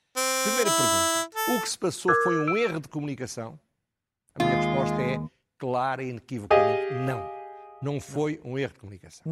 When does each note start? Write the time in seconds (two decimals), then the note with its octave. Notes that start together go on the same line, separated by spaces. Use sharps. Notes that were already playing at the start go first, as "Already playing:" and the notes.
0.17 C4
0.64 E4
1.35 A4
2.08 A#4 D6 E6 F#6 G#6
2.48 E6 D7
4.40 D#2 G#3 F4
6.50 G4 G#4 D#5 F5